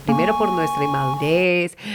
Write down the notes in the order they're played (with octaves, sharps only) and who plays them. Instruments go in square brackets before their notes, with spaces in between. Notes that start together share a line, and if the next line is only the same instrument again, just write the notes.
[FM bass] A#3 [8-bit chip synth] G#5 C#6